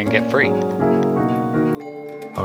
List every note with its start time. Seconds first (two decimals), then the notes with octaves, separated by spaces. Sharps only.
0.06 A#2 A#3 C#4
0.42 G#2 F#3 C#4 G#4
0.79 C#3 F#3 A#3 E4 G#4
1.16 B2 A#3 D#4 F#4
1.53 D#3 A#3 D#4 F#4 A#4